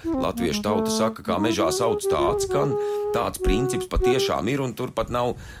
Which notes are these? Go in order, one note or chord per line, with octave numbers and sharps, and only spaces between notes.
E4
C4
A#3
G#3
A3
A3
D#4
E4
E4
F#4
G4
G#4
G4
F4
G#4
G4
F#4
G#4
G#4
F#4
F#4
G4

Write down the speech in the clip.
latviešu tauta saka, kā mežā sauc tā atskan. Tāds princips patiešām ir, un tur pat nav